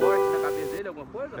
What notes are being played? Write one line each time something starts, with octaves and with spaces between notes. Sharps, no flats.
G4 B4